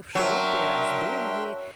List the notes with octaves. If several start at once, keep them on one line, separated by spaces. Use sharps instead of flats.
F#3 D4 A#4 E5 G5 C6